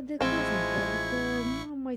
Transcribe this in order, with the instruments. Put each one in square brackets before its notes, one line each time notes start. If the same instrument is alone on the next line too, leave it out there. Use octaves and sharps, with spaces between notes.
[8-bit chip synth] A1 E4 C#6 [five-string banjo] F3 C4 [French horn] G#3 [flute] G#6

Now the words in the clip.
de casnică, adică mă mai